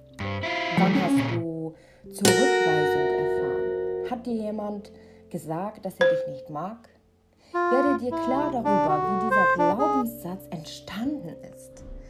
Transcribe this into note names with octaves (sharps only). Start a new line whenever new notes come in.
G2
E4 F4
D#3 F3 A3
C#4
A#2 C#3
F#4 A#4
C5
F4
E4
D4
F#4
C5
D4
G#4